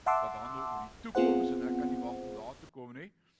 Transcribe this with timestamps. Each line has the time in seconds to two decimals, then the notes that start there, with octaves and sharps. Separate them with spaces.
0.06 E5 F#5 A5 C6 D6 E6
1.15 B3 C4 F4 G#4 C5 F#5